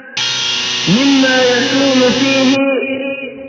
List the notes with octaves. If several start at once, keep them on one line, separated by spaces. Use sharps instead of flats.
B2 A#4